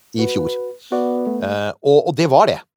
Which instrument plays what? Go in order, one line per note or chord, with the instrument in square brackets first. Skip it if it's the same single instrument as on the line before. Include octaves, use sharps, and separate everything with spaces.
[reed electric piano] F#4 [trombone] B4
[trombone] B3 [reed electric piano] F#4 D5
[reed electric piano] A3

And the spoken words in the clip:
i fjor. Uh, og, og det var det.